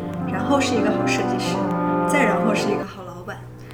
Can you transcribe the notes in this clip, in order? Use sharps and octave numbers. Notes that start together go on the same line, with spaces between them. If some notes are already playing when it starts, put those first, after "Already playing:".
Already playing: G2 D3 F3
C4
B3
B3
B2 G3 C4 D4 F4
C4
B3
F3
G3
F3
D3